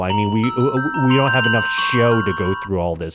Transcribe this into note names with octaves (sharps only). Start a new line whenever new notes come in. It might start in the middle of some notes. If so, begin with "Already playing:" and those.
A#5 F#7
A#5
E6
E6
G6
A#5
C6 F7
G6
F7
G6 F#7
C6
C#6 F#7
C#6
F6
C#6
B5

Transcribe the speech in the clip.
I mean, we we don't have enough show to go through all this.